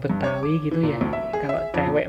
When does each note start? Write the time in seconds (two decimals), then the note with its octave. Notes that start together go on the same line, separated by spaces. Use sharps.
0.10 G2
0.24 C#5
0.43 D6
0.72 E3
0.83 A#2
1.01 D2
1.13 E5
1.33 G#4
1.49 E5
1.74 F2
1.87 A#2